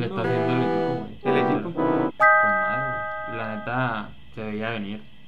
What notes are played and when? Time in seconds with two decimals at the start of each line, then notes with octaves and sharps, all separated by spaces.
0.24 E3 B3 G4
1.25 G3 A#3 B3 E4 F#4 G4
1.75 B1 C3 D#3 B3 C#4 E4
2.20 D#5 G#5 D#6 G6 B6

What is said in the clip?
le está haciendo el equipo, güey. El equipo. Con madre, güey. La neta se veía venir.